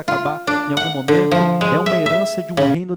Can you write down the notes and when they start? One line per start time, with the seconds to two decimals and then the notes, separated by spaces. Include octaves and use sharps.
0.08 F4
0.47 D4
0.77 F#5
1.08 D3
1.31 F3
1.61 G#3
1.86 E5
2.06 E5
2.57 C#3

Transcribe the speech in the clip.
acabar em algum momento. É uma herança de um reino